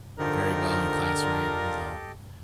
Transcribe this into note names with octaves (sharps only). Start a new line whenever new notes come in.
D3 D#3 F3 G4 A4 A#4 D#5
D4 F4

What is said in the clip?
very well in class, right? He's all